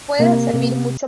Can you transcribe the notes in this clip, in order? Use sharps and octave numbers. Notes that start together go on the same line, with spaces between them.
C3 A#3
C3